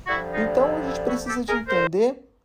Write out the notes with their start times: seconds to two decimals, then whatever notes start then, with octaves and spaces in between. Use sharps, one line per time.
0.06 G2 D3 F3 E4 F#4
0.33 D#4 F4
0.60 E4
0.88 E4
1.07 E4 F#4
1.27 G4 A4
1.48 G#4 A#4
1.68 D3 A#4 C5